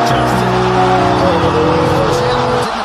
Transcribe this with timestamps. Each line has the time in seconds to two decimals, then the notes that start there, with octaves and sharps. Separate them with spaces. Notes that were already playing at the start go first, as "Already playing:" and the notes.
Already playing: B2 A#3 D#4 F5
0.10 B1
0.32 F#3
0.53 F#4
0.75 C#4 F#5
0.89 F#5
0.98 G#2 F5
1.20 F2 C#5
1.31 B4
1.41 F1 B4
1.53 A#4
1.64 D#3 B4
1.85 F1
1.96 C#5
2.08 A#2 B4
2.30 B3